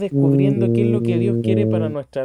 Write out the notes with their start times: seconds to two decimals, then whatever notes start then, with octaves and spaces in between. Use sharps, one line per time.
0.13 C#3
0.55 A#2
0.99 A#2
1.44 A2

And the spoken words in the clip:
descubriendo qué es lo que Dios quiere para nuestra